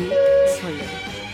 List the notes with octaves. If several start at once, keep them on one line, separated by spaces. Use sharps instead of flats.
C#5